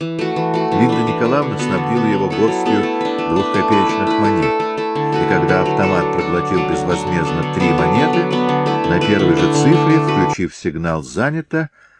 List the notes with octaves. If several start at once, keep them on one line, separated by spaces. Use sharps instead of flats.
E3
A3 F#4
E3
A3 F#4
E3
D4 B4
E3
D4 B4
D3
B3 F#4 A4
D3
B3 F#4 A4
F#3
B3 E4 A4
F#3
B3 E4 A4
A3
D4 B4
A3
D4 B4
A3
E4 B4
A3
E4 B4
A3
E4 A4
A3
E4 A4
D3
A3 F#4 B4
D3
A3 F#4 B4
F#3
D4 F#4 A4
F#3
D4 F#4 A4
D3
F#3 D4 F#4
D3
F#3 D4 F#4
D3
B3 D4 A4
D3
B3 D4 A4
F#3
B3 D4 B4
F#3
B3 D4 B4
D3
A3 E4 B4
D3
A3 E4 B4
D3
A3 D4
D3
A3 D4
A3
F#4 B4